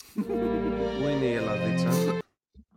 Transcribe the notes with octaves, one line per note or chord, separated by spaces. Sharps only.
A1 A2 G3 A#3
A#4 D5
F2 C3 F3 C4 C5 D#5
A4 C5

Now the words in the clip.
Πού είναι η Ελλαδίτσα,